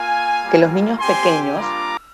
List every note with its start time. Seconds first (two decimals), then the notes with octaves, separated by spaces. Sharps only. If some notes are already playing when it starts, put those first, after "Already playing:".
Already playing: A#3 F4 F5 G#5
0.42 G3 A#3 F4
1.00 C4 G4 G#5 C6
1.57 G3 A#3 D4 F4 A#5 D6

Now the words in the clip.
que los niños pequeños